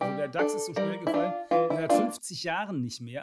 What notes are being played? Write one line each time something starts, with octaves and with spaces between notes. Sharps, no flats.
G3 G4
D4 A4
G3 A#4
E4
D4 F4
E3 F4
E4
A#3 D4 F4